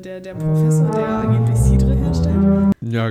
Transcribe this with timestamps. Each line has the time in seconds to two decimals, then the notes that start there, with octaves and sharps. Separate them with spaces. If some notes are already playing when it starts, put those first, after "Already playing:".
0.34 D#3
0.84 A3
1.25 A#2
1.57 C2
1.97 E2
2.31 G3